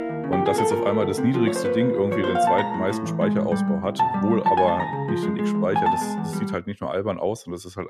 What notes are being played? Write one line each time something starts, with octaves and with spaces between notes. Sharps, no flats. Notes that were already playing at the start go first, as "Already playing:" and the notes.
Already playing: A#3 E4
D#2
C#3
G4
F3
G#4
A#3 A4
F3 A#4
A3
D2
C3
F3
A3 C#5
C5
A#3 B4
A#2
A#2
F3 C#5
A#3 C5
F5
A#2 A5
G#3 A#5
A2
A2
E3
G#3
A2
G3
C2
C2
B2 A5
G3
C2
F3 A5
G#3 G#5
A5
D#2 A#5
C#3
F3
G#3
G#3
E2
E2
G#5
B2 A5
G#3
E2
G3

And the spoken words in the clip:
Und dass jetzt auf einmal das niedrigste Ding irgendwie den zweitmeisten Speicherausbau hat, wohl aber nicht den X-Speicher, das, das sieht halt nicht nur albern aus und das ist halt